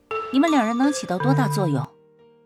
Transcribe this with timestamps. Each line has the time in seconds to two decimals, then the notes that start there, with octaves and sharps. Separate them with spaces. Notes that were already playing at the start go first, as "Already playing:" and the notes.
0.11 A4
0.48 D6
0.84 C5
1.20 D3